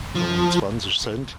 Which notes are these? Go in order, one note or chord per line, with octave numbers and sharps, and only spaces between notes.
F3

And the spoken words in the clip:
so um 20 Cent.